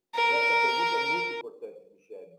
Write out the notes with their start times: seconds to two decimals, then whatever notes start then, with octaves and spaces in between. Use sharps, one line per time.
0.15 A#4